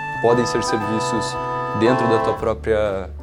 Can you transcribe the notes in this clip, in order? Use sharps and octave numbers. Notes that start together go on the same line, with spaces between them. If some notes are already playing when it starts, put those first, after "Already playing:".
Already playing: A5
B3 E4
G5
B3 E4 A5
B3 E4
A3 C4 E4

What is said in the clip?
podem ser serviços dentro da tua própria